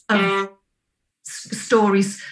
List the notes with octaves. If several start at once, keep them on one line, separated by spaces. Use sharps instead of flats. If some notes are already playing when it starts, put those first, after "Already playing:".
G3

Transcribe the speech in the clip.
of stories.